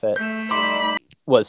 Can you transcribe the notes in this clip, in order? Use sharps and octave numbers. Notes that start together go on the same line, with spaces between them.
A3 E6 G6
G3 D#4 D5 B5 C6 D6